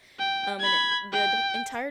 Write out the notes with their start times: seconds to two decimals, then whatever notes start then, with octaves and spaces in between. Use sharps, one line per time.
0.19 G5
0.60 B5 G#6
1.12 G5